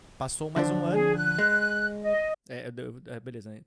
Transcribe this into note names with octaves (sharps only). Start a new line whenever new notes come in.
D3 F3 D4
G#4
F#6
G#3
D#5